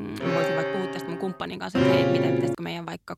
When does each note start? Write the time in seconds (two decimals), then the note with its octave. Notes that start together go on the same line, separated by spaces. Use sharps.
0.20 C3 D#3 C#4
1.75 A#2 C#3 F#3 G3 C4 C#4 F4